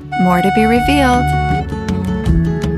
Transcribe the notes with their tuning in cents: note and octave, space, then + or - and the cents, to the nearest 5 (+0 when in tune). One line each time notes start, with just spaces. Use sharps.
F#5 -10